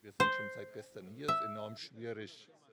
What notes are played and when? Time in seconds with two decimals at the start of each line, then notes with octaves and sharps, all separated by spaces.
0.20 C5
1.28 E5